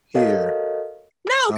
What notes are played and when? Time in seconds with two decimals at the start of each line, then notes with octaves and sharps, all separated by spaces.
0.14 F#4 A4 A#4 C#5 D#5 F5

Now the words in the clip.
here. No,